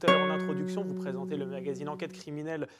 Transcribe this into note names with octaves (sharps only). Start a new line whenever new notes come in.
F#3 C#5